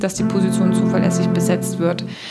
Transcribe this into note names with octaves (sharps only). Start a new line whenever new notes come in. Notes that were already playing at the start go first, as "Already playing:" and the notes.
C3 F3 F#3 A3